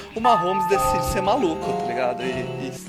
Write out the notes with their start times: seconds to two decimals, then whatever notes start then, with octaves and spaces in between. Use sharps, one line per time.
0.24 A5 D#6
0.72 G2 C3 C5 G5 D#6
1.36 D#2 C4
1.61 F#3 G#3 F4
2.20 C3 E3 F#3 F#7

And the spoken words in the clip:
o Mahomes decide ser maluco, tá ligado? E, e-